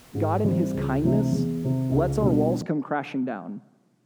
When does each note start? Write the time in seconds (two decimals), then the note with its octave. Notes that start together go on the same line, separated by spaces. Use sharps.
0.15 G#2
0.45 E3 G3 C4
0.74 C#2
1.03 C3 E3 A3 D4
1.32 E2
1.62 C3 D#3
1.91 C#2
2.21 B2 G3 A#3 D4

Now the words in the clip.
God, in His kindness, lets our walls come crashing down.